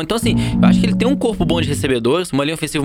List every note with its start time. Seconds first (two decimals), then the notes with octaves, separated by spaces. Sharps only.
0.22 A#1
0.52 F#3
1.40 G1